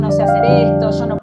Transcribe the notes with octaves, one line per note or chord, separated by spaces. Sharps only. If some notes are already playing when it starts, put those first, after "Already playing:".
Already playing: F2 D3 G3 D4
D5
G5
F5
F5
F2 D3 G3 D4 D5 G5